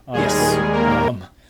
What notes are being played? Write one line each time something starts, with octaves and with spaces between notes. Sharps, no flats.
D#2 D#3 G3 G#3 G#4
A#3 A#4